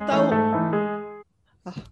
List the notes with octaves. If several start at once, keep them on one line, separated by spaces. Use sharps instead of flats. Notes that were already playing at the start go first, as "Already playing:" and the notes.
Already playing: G#3 G#4
E3 A3 D#4
G#2 A3 A4
E3 A3 D#4
G#3 G#4